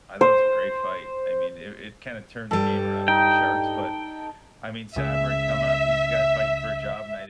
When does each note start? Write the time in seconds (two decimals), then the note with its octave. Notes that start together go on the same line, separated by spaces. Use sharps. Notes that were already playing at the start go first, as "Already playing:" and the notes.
0.21 C5
2.51 G2 G3 A4
3.08 D#4 G5
4.96 C#2 C#3 E5